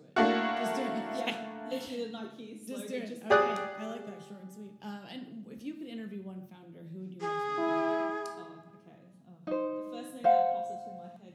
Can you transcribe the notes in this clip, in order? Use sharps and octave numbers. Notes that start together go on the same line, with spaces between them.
A3 A#3 D4 E4 F#4
G4 G#4 D5 D#6 F#6
G#4
E4
D#4 C5
C5 F5 F#5